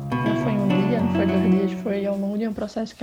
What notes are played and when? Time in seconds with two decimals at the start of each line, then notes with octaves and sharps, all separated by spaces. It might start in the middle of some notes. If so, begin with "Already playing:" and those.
Already playing: C#2
0.12 B2
0.26 E4
0.41 C#2
0.70 F#3 D4
0.99 F#2
1.15 E4
1.29 F#3